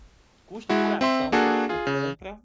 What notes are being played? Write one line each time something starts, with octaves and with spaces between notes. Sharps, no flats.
G#3 E4 F#4
C4 E5 C6
A#3 D4 F#4 G#4 A4
F4 G#4
C#3